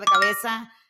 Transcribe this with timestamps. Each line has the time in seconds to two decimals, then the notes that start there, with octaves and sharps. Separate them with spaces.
0.07 D6
0.15 F6
0.22 A#6